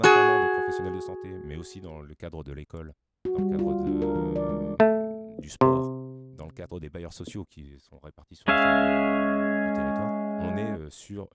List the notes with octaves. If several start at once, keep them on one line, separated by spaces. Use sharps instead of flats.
F#4 G#4
F#4
G3
F4
D4
A#4
E3
D5
G#3
A3
C3
G#3 C#4 G#4 E5 F5